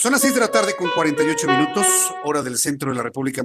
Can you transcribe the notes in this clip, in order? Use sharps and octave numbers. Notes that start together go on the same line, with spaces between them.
C#5
C#5
B4
A#4
F#4
F#4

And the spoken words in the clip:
Son las 6 de la tarde con 48 minutos, hora del centro de la República